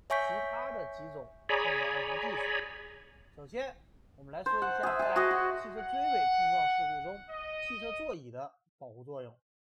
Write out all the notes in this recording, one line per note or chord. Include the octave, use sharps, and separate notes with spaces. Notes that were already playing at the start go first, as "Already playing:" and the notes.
C#5 E5 G#5 C#6 G6 B6
G#4 C#5 D5 G#5 A#5 B5
C5 A5
F#5
G#4 E5
G#4 A5
F#4 G#4 D#5
F#4
F#5
D#5